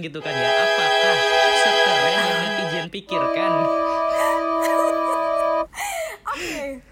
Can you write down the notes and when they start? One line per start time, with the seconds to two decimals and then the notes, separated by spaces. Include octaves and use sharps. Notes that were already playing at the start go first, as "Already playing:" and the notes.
0.24 G#4 B4 E5 G5 G6 G#6
3.10 E4 D5 D#5